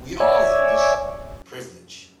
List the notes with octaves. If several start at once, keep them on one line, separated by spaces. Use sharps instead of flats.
C#5 D5 E5 G#5